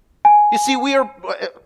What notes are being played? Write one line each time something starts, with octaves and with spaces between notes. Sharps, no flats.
G#5